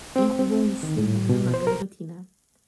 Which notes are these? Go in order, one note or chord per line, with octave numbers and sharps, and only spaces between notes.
C4
C4
D#3
A2
B2
C5
A#4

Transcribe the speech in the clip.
enrolou um fumo na manga da batina.